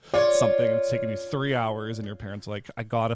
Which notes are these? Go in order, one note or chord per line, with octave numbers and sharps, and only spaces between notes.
F4 C#5 D5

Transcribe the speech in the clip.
something and it's taking you three hours, and your parents are like, "I got to